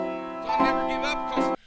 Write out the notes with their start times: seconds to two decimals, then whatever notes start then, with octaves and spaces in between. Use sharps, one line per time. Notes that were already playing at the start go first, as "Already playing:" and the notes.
Already playing: F#3 C4 E4 E5
0.49 A5
0.59 F#3 C4 E4 C6
1.36 F#3 C4 E4